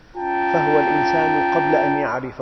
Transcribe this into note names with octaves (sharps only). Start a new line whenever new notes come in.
C#4 F4 G5 A5 A#5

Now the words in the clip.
فهو الإنسان قبل أن يعرف